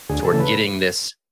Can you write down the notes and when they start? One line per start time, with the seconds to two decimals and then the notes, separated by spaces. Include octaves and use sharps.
0.09 D2 G#4
0.25 A4
0.32 C#3 E3 A3
0.40 B4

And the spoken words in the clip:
toward getting this,